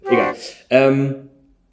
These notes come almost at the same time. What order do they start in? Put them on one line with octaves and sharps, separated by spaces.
G4 C5 F#4 D4